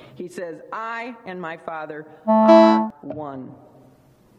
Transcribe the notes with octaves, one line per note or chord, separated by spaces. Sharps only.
A3
E4